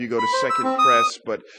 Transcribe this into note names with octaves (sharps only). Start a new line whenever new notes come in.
B5
C5
E6
C4
D#6